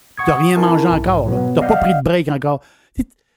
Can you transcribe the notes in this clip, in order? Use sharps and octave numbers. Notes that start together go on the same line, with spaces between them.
F#5 C#6 D#6 G#6
C4 E4 A#4 E5 G#5 A5
B1 G#2
B2 F#3 B3
D5 D#5 F5 F#5 G6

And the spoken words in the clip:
puis tu n'as rien mangé encore. Tu n'as pas pris de break encore.